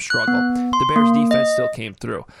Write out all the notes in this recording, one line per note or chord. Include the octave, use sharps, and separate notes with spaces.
F#6
B3
C6
A#3
D#5